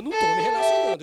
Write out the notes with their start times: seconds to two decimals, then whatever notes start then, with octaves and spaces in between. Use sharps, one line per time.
0.11 A4
0.55 G4 E5